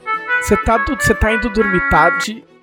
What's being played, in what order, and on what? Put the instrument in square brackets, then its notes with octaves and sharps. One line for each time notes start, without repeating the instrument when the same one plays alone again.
[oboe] A4
B4
A4
C#5
D5
B4
C#4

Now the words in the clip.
você tá, você tá indo dormir tarde